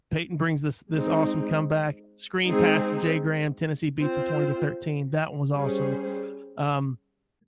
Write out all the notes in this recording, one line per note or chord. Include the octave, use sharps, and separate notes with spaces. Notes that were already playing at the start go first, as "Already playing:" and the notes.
G#3 C4 D#4
G#3 C4 D#4 G#4
C4 F4 C5
G3 C#4 G#4 C5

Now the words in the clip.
Peyton brings this this awesome comeback. Screen pass to Jay Graham. Tennessee beats them 20 to 13. That one was awesome. Um,